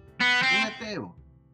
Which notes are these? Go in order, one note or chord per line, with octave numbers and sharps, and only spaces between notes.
B3
C4